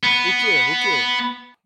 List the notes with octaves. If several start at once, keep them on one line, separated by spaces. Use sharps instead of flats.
B3